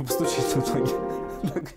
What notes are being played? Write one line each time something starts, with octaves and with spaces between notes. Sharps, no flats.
G4 C5
F4 A#4
D#4 G4
F4 A#4
A#3 D#4
G3 C4